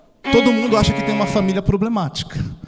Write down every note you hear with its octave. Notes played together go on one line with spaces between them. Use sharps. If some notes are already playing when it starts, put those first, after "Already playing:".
C#4
C#3